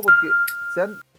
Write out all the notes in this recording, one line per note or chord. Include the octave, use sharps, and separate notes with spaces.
F6